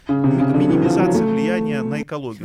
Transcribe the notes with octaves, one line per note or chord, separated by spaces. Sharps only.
C#3
C3
C#3
D3
E3
F3
F#3
A3